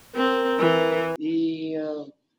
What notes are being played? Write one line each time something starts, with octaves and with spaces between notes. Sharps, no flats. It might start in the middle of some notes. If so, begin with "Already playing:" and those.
C4 A#4
E3 E4